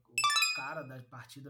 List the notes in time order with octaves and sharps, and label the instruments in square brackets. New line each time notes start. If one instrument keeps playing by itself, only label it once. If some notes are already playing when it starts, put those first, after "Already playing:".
[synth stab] E7
D6
A6
E6
D#7